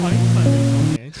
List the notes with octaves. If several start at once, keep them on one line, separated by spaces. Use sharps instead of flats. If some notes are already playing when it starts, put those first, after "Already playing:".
Already playing: F3
A#2
C#4
D#3